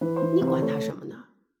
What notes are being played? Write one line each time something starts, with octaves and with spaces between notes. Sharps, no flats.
E3 B4
C5
E3
C3
C5
A3 C#5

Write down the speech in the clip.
：“你管他什么呢？